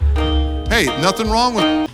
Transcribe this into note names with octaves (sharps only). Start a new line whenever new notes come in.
D#3 A#3 D#4
D#3 A#3 D#4
D#3 A#3 D#4